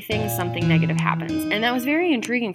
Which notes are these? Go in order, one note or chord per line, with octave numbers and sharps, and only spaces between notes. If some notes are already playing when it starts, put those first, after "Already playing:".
A#2
E3
D#4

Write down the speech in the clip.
thing, something negative happens. And that was very intriguing